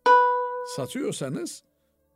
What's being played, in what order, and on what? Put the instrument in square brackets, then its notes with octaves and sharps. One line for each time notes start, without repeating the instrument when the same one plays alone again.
[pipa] B4